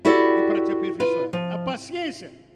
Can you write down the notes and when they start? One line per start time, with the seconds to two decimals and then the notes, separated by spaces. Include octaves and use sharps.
0.05 E4 F#4 G4 A4 D5
1.00 F4 B4
1.33 F3